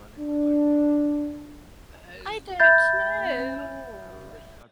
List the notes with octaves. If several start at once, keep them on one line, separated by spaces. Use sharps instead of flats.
D4
E5 B5 G6 A6